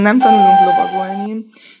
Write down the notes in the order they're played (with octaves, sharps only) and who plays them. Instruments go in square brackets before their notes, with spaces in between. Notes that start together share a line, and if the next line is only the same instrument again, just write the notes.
[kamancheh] G5